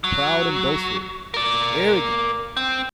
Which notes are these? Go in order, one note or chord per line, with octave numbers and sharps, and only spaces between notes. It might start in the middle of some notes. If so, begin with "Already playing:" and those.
F#3
A#4 D5
C4